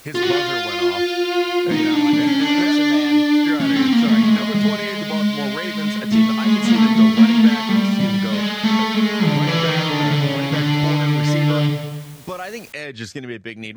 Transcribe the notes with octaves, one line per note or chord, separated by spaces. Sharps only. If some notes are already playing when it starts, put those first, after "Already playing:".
F4
F#4
F4
D#4
D4
D4
C#4
D4
C#4
C4
A#3
A3
G#3
G#3
A3
G#3
A#3
A3
A3
A#3
A3
G3
G3
G#3
A3
G#3
D3
E3
D#3
D3
D3
C#3
D3